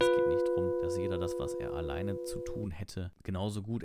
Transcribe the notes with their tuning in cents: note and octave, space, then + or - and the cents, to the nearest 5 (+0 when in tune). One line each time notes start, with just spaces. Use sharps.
F4 +10 B4 +5